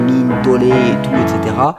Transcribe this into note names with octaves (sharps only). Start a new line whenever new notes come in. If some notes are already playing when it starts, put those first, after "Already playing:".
Already playing: A2 F#3 B3 D#4
C#2 B2 G#3 B3 D#4
C#3 G#3 B3 E4
F#2 E3 A3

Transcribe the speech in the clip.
mis une tollée et tout, etc.